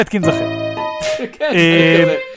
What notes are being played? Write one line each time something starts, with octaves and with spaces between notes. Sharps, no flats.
A1 E4 D#5 C6
A5 B5
C7
C5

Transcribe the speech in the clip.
אטקינס אחר. כן, אה, אני כזה,